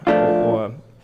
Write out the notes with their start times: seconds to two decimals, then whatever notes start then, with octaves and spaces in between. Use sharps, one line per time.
0.07 F3 A3 D4 F4